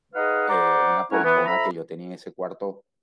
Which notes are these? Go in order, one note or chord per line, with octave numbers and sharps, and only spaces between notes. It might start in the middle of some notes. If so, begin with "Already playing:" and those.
D#4 G#4 B4 D#5 F5 F#5
C5 D5 F#5 A#5 C6 D6
A3 C#4 E4 A#4 C#5 F#5
E3 B3
F2 E5 A#5 B5